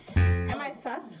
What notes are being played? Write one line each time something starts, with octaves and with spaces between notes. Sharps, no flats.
F2